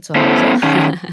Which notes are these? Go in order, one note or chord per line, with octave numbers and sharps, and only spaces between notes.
B3 C#4 E4 A4 C5
D#3 C#4